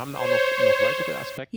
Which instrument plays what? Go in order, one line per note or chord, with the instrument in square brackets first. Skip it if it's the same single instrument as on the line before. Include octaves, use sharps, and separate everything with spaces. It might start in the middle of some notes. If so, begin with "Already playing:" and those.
[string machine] C5 C#5